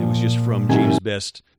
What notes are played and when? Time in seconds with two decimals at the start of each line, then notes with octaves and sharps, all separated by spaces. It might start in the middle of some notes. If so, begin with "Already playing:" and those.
Already playing: A#2 F3
0.69 C3 D#3 F#3 G#5